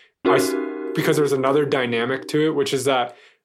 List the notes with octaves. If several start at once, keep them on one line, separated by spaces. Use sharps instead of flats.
C#4 D#4 F#4 G4 A#4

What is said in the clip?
I, because there's another dynamic to it, which is that